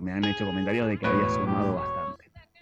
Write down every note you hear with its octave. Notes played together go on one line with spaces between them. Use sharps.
G#4
E1 A2 B4 C#5 F#6
G4
C#5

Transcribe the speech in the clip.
Me han hecho comentarios de que había sumado bastante.